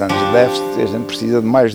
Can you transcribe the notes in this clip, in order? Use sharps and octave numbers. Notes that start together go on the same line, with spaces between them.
F3 D4 G4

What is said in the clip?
anos de déficit, a gente precisa de mais